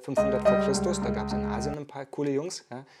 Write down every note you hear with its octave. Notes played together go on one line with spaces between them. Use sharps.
C#2 D#5
G3 D#5
C#2
C#2
C#2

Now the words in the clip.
500 vor Christus, da gab es in Asien ein paar coole Jungs, ja?